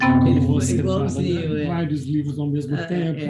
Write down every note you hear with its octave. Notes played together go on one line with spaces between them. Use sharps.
F#2 C3 B3 C4 G5 A6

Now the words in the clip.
como você fala, né? é. vários livros ao mesmo ah, tempo, é.